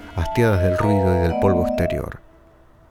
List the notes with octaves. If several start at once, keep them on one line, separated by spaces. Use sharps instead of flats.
E5 A5
D#5
A#4 B4 E5 F5 G#5 A#5
A3 B3 D5 D#5 F#5
D#5 E5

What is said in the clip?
hastiadas del ruido y del polvo exterior.